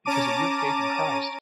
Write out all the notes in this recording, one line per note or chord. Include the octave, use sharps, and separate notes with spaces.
C#4 A5 A#5 D6 D#7